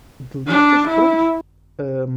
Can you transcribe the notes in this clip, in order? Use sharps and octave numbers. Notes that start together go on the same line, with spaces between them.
D4
E4